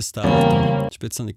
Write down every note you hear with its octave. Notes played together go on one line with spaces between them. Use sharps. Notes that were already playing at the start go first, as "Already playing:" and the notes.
E2 C#3 G3 A#3 C4 C#4